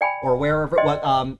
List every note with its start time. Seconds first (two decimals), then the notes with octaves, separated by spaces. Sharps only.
0.01 D5 G5 G#5 B5
0.77 C5 D5 D#5 G5 C6